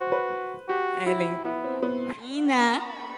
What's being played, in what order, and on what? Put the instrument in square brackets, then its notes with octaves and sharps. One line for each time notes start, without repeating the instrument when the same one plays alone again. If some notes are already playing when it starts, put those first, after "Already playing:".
Already playing: [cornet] F#4 [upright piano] C5
[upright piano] B4
[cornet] F#4 [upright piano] G4
[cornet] E4 [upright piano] F#4
[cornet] B3 [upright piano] E4
[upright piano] C4
B3